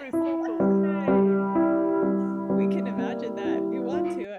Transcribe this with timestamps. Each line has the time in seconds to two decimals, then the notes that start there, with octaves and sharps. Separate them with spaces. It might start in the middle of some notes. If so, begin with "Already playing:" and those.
0.13 E4
0.60 G3
1.08 G3
1.55 E4
2.03 G3
2.50 G3
2.98 A#3
3.45 E4
3.92 F4